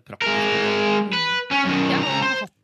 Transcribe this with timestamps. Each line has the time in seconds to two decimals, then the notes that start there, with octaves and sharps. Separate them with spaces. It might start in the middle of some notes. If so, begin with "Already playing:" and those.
0.22 G#3 A#4
1.13 B4
1.52 C#4
1.65 F#2 D#3
2.03 C#2 A#5
2.22 C5